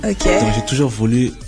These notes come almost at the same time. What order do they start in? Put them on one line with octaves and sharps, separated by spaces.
D#4 D#5 G#4 E5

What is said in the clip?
Donc, j'ai toujours voulu,